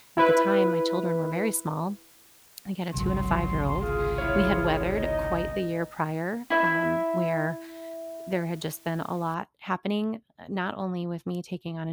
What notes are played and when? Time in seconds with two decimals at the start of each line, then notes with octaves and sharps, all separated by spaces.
0.17 E4 B4
2.94 G#1 C#2 C3 F#3 C6
3.81 F4 G#4
4.18 E4 C#5
4.95 D#4 D#5
6.50 E4 E5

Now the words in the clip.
at the time, my children were very small. I had a two and a five year old. We had weathered quite the year prior, um, where there had just been a lot happening, uh, not only with me taking on a